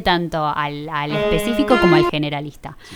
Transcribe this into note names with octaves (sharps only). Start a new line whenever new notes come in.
G#3
F4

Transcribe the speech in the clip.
tanto al, al, específico como al generalista.